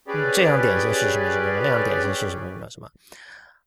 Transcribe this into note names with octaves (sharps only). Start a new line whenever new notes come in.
C#4 G4 G#4 B4 D5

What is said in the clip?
这样点心是什么什么什么，那样点心是什么什么什么。